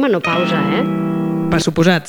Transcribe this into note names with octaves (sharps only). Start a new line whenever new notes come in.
D#5
E3 G3 A#3 C#4 E5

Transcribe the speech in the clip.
menopausa, eh? Per suposat,